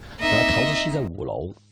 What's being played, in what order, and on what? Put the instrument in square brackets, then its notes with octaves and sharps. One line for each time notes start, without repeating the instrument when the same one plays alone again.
[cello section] A#3 C4 D#4 [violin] D#5 E5